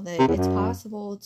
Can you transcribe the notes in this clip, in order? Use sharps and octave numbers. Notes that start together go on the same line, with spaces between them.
C3
E2
F#2